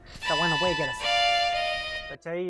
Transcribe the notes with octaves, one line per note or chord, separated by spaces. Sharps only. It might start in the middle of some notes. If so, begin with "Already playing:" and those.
A5 B5
D5 F5
D#5